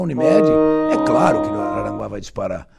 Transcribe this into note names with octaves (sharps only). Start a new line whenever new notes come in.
D#3 D#4
C#2
F4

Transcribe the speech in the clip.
Unimed, é claro que Aranguá vai disparar.